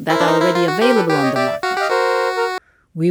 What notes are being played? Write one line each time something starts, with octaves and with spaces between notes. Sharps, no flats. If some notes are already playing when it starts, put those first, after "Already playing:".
E4 A#4 C5
D4
D#4
E4
F4
F#4
G4 A#4 C5
A4 B4
G4 B4 C#5
C#5 D#5
G4 D5 E5
F#4 F5
F#5
G4 D#5 F5
F#4 A#4 C5
A#4